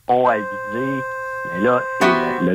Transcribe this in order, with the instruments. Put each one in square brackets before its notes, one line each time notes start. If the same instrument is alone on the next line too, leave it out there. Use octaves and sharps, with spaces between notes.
[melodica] C5
[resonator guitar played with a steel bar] B3 F#4 G4 [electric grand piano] E5 C#6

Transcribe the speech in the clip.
ont avisé, mais là, c'est le,